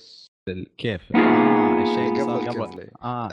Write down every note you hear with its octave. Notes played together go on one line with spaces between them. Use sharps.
A#3 B3 D#4 F4 G#4